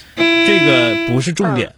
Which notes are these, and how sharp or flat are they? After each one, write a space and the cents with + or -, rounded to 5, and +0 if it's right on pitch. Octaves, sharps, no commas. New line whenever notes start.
E4 +20